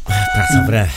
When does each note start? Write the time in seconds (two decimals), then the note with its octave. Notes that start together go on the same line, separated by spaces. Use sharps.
0.10 F#5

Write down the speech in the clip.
Praca w re.